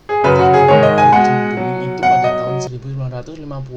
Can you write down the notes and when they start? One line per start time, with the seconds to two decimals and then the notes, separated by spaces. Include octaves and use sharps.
0.09 G#4
0.24 F#2 C#3 F#3 B4
0.39 F#4
0.54 G#4
0.68 G#2 D#3 G#3 C#5
0.83 D#5
0.98 G#5
1.12 B2 G#3 F#5
1.57 B2 F#3
2.02 B2 F#3 F#5
2.24 D#5
2.47 F#3